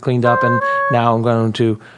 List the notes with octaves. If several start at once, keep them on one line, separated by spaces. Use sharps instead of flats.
C5
C#5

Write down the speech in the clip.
cleaned up and now i'm going to